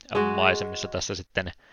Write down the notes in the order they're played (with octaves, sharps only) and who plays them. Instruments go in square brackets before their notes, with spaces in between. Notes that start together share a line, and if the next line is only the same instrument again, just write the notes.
[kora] G#3 F#4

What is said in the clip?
maisemissa tässä sitten